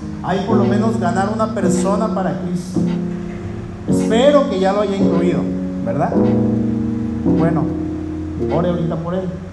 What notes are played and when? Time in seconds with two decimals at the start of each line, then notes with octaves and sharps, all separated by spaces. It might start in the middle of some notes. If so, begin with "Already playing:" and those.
Already playing: D#3 G#3
0.49 A#2 G#3 B3 F#4
1.62 F#3 B3 F4
2.75 F3 G#3 B3
3.88 F#3 A#3 C#4 F#4 A#4
5.00 F#3 C#4 G#4 B4
6.12 A#2 G#3 D#4 F#4 B4
7.25 C#3 F3 B3 D#4 F#4
8.37 D#3 A#3 F4